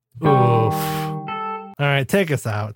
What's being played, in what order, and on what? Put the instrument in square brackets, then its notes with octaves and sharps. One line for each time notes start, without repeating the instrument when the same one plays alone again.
[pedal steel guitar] D#3 C#6 [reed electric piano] G3 G5
[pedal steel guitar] A4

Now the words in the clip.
Oof. All right, take us out.